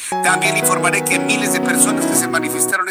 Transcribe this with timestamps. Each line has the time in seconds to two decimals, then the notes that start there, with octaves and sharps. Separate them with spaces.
0.12 F#3 G#5
0.28 D#3 F#5
0.45 D#3 E5
0.62 B3 B4
0.79 D#3
0.96 D#3
1.12 F#3 C#4
1.30 F#3 B3
1.47 F#3
1.63 B3
1.76 D#3 C#4
1.89 D#4
1.97 B3 E4
2.13 B2 F#4
2.30 B2
2.38 D#4
2.47 B3
2.54 F#4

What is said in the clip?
También informaré que miles de personas que se manifestaron